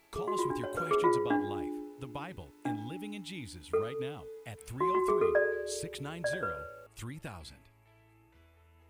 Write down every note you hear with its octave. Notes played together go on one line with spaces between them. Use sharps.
G#4
F#4
F4
D4
C#5
B4
G#4
F4
D4
D4
A4
F#4
F#4
G#4
A4
D5
D5
C#5
B4